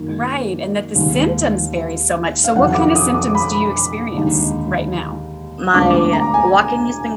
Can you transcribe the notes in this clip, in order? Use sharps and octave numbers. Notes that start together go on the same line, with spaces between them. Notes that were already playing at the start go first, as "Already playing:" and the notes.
Already playing: F#2 D#3 A#3
D#2 D#3 G#3
F5
F2 D#3 F#3 D4 F#5
D6
D#6
D6
B5
D#2 D3 G#3 D#4
D2 D3 G#3 B3 D4 D6
D6
A#5
G#5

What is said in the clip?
Right. And that the symptoms vary so much. So what kind of symptoms do you experience right now? My walking has been